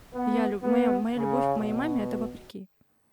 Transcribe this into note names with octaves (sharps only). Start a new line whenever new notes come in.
B3
B3
C#3
B2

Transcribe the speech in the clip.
Я, моя, моя любовь к моей маме— это вопреки.